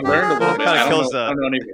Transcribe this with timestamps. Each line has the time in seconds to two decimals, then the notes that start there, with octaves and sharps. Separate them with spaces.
0.04 G2 G4
0.21 G#4
0.40 D3 F3 A#4
0.57 D4
0.75 A#3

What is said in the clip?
learned a little bit. I don't, know, the- I don't know anything